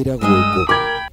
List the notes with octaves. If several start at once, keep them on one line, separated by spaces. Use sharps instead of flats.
G2 G#3 D#5 D#6 E6
A#4 G5 B5 D6 G#6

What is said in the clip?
era hueco